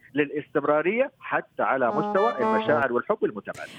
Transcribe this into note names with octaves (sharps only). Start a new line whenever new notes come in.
G#3
D5
A3
A#2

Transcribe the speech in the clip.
للاستمرارية حتى على مستوى المشاعر والحب المتبادل.